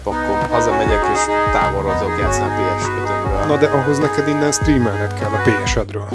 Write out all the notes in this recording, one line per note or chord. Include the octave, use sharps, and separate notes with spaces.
B3 D#4
B3 D#4
C#4 F#4
D#4 G#4
C#4 F#4
D#4 G#4
D#4 G#4
B3 D#4
D#4 G#4
D#4
C#4 F#4
D#4 G#4
F#4 B4
D#4 G#4
C#4 F#4
D#4 G#4
C#4 F#4
D#4 G#4
F#4 B4
D#4 G#4
D#4 G#4
D#4 G#4
B3
C#4
G#4
F#4 B4
B3